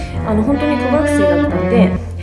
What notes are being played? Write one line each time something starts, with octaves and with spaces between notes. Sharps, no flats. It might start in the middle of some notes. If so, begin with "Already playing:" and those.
E2
B3
D4
F#3